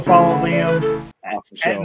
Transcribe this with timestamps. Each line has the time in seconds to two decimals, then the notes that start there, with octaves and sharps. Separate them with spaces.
0.06 C#3 E3 A3 E4
0.29 F#5
0.51 D5
0.66 B4
0.82 A4